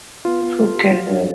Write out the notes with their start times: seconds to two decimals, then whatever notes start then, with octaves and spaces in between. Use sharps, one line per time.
0.25 B3 F4
0.41 B3
0.58 A4
0.75 G4
0.91 F#3
1.09 D4